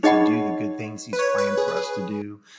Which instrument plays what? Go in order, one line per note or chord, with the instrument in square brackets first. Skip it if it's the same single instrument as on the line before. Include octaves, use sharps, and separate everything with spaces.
[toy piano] D#4 G#4 D#5 F#5 B5 [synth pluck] C#5
[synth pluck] B4
C#5
B4
G#4
B4
G#4